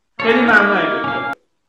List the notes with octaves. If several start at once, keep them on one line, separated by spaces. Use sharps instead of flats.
A#3 C#4 A4 C#5
D#4 E4 D5
C#4 F5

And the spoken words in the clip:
خیلی ممنون آی دکتر.